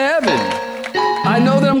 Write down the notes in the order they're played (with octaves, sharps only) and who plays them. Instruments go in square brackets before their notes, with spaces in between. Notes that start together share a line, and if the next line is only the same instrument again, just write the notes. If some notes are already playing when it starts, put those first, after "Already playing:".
[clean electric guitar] A#3 A#4 C5 C#5 A#5
F#4 G#4 G#5 B5
E3 G#3 A3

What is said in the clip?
heaven. I know that I'm